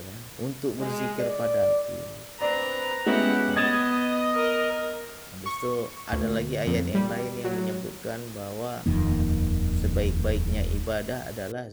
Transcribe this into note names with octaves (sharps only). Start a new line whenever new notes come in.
G#3
D5
C4 D4 B4 D5 A#5
G#3 B3 C#4 E4 F#4 G4 F#5
B3 D#5 G#6 A6 E7
A#4
C#6
D2
F2
G3
F#3
D#1 F2 D#3 A#3